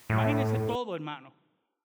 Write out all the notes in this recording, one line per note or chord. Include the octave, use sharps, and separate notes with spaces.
A2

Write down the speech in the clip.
Imagínense todo, hermano.